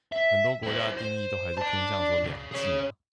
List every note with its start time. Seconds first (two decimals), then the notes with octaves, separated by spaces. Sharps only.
0.12 E5
0.63 E4 C5
0.97 C5
1.58 D5 A5
2.24 C2 C#3
2.52 G#4 C#5